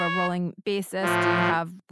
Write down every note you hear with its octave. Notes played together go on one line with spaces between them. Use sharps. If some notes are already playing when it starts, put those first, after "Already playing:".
Already playing: C#5
A2 F3